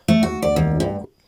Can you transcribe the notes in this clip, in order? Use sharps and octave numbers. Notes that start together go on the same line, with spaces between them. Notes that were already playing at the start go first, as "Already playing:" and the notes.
A3
F#4
D5
D#2
G2